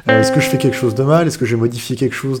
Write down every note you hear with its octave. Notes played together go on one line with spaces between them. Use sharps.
C4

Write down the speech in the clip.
euh, est-ce que je fais quelque chose de mal, est-ce que j'ai modifié quelque chose